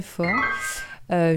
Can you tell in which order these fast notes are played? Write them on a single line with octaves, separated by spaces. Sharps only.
C7 B6 D#6 C#6 G6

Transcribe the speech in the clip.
fort. Euh,